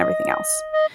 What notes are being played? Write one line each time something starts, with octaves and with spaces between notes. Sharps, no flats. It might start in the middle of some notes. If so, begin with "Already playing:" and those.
Already playing: D#5
D#5